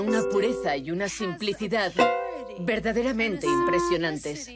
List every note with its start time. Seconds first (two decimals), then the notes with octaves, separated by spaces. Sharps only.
0.07 C4 G4 B4
1.99 B4 C5 F5
3.45 F4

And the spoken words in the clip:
una pureza y una simplicidad verdaderamente impresionantes.